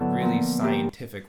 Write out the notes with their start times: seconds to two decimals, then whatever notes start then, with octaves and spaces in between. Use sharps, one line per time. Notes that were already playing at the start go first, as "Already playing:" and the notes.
Already playing: D3 F#3 B3 E4 A4
0.21 A#2 F3 A#3
0.61 A#2 F3 A#3 G4